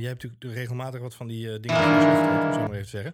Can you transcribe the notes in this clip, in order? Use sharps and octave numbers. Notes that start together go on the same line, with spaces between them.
G2 D#3 E3 G#3 A#3